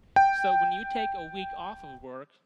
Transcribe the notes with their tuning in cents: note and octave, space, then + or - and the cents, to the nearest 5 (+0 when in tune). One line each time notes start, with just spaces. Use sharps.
G5 +0